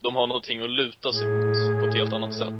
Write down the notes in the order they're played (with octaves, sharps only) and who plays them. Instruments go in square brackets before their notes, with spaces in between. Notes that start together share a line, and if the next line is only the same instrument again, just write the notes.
[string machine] A2 [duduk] G#4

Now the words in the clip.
de har någonting att luta sig mot på ett helt annat sätt.